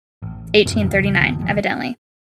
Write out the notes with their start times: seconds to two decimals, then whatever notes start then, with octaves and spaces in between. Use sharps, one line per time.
0.22 A1
0.66 F#2 A#2
0.82 D#2 C#3 F3 F#3
1.20 F#1 C#2 D3 D#3
1.42 C#3 F3 G#3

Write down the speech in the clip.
1839, evidently,